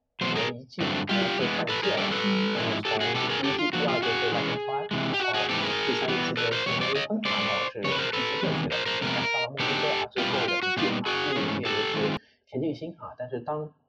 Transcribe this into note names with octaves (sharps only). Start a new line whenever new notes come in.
E2 B2 F#3 C5
G#4 A#4
G2 D3 F#3 A3 C4
F4 G4
E3 G#3 B3
A4 B4
G#4 A#4
D3 G3 A#3 C#4 G4 A4
A4 B4
G#2 F3 G#3 C4 E4
G4 A4
F#4 G#4
B2 G3 B3 E4 G4 A4
G#4 A#4
G4 A4
F4
D3 F3 A#3 F#4
F4
F#4 G#4
E3 G#3 C#4
C3 E3 G#3
G4
F#4
F#4 G#4
G#2 E3 A3 C4 G4 A4
B4
G#4 A#4
E3 G3 B3
A4 B4
A#4 C5
E2 B2 G3 C#5
C5 D5
C#5 D#5
G2 E3 G#3 C5 D5
F2 C#3 C#5
B4
A#4 C5
A4 B4
E2 C3 D#3 G#3
A#4 C5
A#4 C5
F2 C3 G#3 B3 A#4
D3 F#3 B3 D#4 G4 A4
B2 G3 B3 F4 G4
F4 G4
F4
F#4
A#2 G3 B3 D#4 F4 G4
F#4 G#4
G#2 E3 A3 C#4
G4 A4
D#3 G#3 C4 F4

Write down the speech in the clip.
以为一届，然后会换届的。嗯那么从第一届、第二届是赖声川，然后第三、第四届是孟京辉啊，那我是也是第四届去的，就是赶上了孟京辉啊最后的一届啊，第五届就是田径星啊，但是当